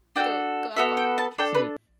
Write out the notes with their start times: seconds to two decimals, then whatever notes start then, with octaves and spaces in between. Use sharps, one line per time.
0.16 D4 F#4 A4 G5
0.77 B3 F#4 A4 E5
0.97 G5
1.18 A5
1.38 D4 A4 G5
1.55 B4